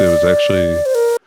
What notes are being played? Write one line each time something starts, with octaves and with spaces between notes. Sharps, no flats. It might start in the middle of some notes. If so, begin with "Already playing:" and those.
Already playing: D5
C5
A#4